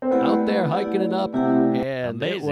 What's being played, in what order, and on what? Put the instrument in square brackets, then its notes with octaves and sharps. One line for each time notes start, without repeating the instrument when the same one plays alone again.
[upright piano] C4
[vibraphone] A3 E4 G4 D5 F#5 [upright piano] B3
[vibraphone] A3 E4 G4 D5 F#5
[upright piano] C3 [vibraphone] A3 E4 G4 D5 F#5